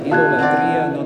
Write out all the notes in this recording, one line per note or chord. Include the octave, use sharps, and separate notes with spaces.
A#2 G4 A5 F#6 G#6
C4 D5 F#5